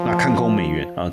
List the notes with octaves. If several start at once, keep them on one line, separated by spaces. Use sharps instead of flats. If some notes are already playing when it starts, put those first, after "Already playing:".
Already playing: F3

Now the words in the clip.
那看空美元啊。